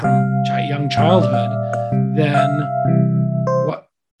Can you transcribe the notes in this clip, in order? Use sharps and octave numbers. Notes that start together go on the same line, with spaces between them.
C3 G3 F5
A#2 G3 F5
E5
D5
F5
C3 G3
F5
E5
C3 E3 G3
C5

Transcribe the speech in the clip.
from young childhood, then what?